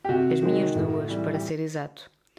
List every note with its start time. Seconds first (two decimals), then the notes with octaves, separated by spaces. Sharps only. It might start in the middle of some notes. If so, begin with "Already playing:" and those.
0.05 G4
0.09 C3 F#4
0.42 D#3 G#3
0.76 A2
1.08 E3 G3
1.34 G4